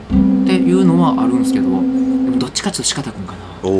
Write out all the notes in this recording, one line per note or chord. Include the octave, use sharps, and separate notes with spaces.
G3 A3 B3 C4